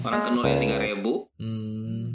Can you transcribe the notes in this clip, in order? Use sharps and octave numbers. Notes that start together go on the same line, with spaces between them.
G#3
C#2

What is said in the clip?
orang kenurnya 3 ribu Hmm.